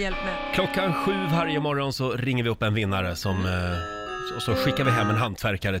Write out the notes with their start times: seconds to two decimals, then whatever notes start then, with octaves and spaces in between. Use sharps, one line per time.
0.12 C#4 D5
2.86 B2
3.24 G#2 G#6 F7
3.70 E6 A6
4.07 F#4 D#6 G#6
4.49 G2 C4 D6 A6
4.85 A#2 D#4 D#6 F#6 G6 F7